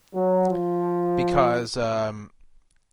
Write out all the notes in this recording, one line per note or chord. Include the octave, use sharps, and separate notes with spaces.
F#3
F3